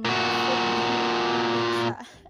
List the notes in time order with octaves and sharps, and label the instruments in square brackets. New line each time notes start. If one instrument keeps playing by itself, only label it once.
[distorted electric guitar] A#2 F#4